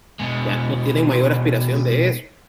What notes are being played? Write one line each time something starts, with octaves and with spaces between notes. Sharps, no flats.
B2 G#3